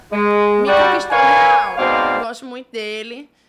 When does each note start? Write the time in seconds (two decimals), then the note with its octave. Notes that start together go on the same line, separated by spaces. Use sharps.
0.11 G#3
0.67 G3 F#4 D5
1.11 A#4 B4 C#5 F5 G#5
1.78 G#2 B2 C4 C5 D5 F5